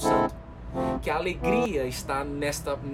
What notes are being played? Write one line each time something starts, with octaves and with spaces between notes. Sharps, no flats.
D3 G#3 C4 E4 A4
D2 C3 F3 A3 C4
E3 B3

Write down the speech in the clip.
Santo. Que a alegria está nesta